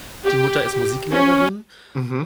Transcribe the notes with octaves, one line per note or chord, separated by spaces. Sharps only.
G4
C#4